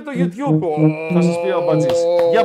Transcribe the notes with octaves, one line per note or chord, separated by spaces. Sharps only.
F3
D#3
D#3
F3
D#3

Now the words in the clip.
το YouTube. Θα σας πει ο Μπατζή. Για